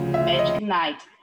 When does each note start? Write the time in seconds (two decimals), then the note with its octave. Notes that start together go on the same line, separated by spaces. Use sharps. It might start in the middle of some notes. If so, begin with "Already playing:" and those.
Already playing: D2 C#3 F3
0.14 E5
0.39 D#5